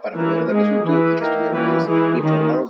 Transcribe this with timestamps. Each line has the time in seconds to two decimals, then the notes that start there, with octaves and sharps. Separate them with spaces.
0.15 E3 A#3 C#4 E4 A#4
0.50 G#3 A#3 D#4 G#4 D#5
0.84 E3 E4 G#4 B4 E5
1.18 A#3 D#4 A#4 E5 G5
1.53 E3 G3 A#3 C#4 G4 B4
1.87 E3 G#3 D#4 G#4
2.21 D#3 G#3 C#4 G4